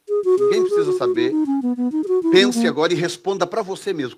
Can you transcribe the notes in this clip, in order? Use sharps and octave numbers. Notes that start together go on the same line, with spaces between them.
G#4
F#4
G#4
F#4
G#4
F#4
F#4
E4
D#4
C#4
B3
B3
D#4
G#4
F#4
E4
B3
A#3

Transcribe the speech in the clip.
Ninguém precisa saber. Pense agora e responda para você mesmo.